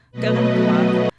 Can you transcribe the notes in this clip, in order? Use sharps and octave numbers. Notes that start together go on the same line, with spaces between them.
B2 F#3 A3 B4 D#5
B4 D#5